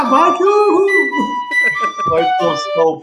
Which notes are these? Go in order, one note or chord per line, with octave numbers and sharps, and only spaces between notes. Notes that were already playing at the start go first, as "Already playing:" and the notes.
D6
G#5
B6
B5
B6
D6
F#5
D5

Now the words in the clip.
a bike, uhul. Vai tostar o